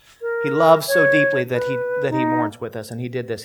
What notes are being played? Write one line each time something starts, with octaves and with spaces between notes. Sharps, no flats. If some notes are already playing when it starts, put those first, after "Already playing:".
A#4
C#5
B4
D#4